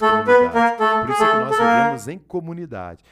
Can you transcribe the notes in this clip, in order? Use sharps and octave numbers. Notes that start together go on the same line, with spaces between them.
A3 A4
B3 B4
A#3 A#4
A3 A4
G#4
A3 A4
A4
A#3 A#4